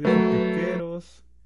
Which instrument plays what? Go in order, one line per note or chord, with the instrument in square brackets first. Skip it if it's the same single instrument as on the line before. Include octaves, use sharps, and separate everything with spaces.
[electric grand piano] F#3 A3 [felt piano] B4